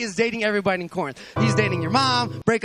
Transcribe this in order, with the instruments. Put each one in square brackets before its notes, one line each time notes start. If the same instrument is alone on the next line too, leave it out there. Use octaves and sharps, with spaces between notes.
[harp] G#2 C3 E4 B4 C#6 D6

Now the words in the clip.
is dating everybody in Corinth. He's dating your mom, break